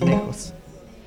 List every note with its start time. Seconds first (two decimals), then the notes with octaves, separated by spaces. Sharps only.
0.02 F3
0.07 C4
0.12 G#3